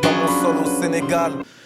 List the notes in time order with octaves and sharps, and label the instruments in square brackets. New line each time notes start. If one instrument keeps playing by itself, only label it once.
[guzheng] F3 F#3 C#4 D4 F#4 G#4